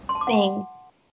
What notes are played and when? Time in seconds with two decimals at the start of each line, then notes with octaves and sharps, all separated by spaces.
0.09 C6
0.15 A5
0.21 D6
0.27 F#5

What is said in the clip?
Sim.